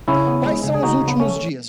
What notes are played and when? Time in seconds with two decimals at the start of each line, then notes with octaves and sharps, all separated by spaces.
0.08 C#3 C#4 E4
0.27 B3
0.45 G#3
0.63 C#3
0.74 G#4
0.82 C#3 D#4 F#4
1.01 C#3
1.08 B3
1.20 A3 C#4